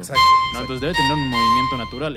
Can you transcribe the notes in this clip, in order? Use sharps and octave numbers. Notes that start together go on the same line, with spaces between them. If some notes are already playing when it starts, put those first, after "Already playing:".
C6
A#5
C6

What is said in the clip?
Exacto. Entonces debe tener un movimiento natural.